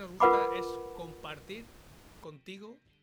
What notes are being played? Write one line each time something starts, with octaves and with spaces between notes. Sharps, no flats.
F4 A#4 B4 F#5 B5 D6